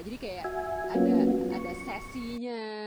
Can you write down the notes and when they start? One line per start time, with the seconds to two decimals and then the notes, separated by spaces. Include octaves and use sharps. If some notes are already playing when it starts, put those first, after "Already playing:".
0.44 F#4 E5 G#5
0.95 F#3 A#3 B3 C#4 F4 F#4
1.52 C#6